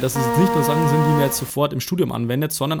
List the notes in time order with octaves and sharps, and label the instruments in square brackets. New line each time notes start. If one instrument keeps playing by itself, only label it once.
[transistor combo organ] A#3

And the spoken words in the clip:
dass es jetzt nicht nur Sachen sind, die man jetzt sofort im Studium anwendet, sondern